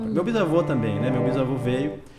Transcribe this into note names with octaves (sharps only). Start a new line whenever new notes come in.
D3
G2 B2 G3
G2 G3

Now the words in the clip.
Hum. Meu bisavô também, né? Meu bisavô veio